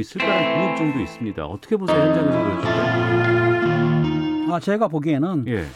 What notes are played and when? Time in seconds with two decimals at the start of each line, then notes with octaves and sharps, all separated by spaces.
0.20 E3 A3 C4
1.88 F2 D#4
2.29 C#4 E4
2.63 F2 A#2 F4 A4 E5 A5
3.24 F5
3.62 D#3 A#3
4.04 D#4